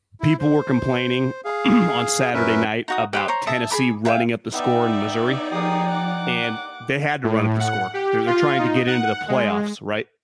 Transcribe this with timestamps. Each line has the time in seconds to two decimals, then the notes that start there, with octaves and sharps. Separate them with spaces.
0.21 E4
0.39 C5
1.45 G#4 F5
2.34 F#2 C#4 A#4 B4 E5
2.88 D#4 F#4 D#6
3.13 G4 B4 C5
3.28 C5 C#5 A#5
3.47 E5 A5 D#6
3.71 G#4 A#4 B5 D6
4.05 G#4 E5 F5 G5
4.53 B3 D#4 D5 E5 G5
5.51 F3 A#3 G4 G#4 D#6
5.89 F#5 D6
7.24 A2
7.60 F#5
7.94 G4
8.27 F4
8.59 D#4
8.87 F#5
9.28 G#3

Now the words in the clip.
people were complaining on Saturday night about Tennessee running up the score in Missouri, and they had to run up the score. They're they're trying to get into the playoffs, right?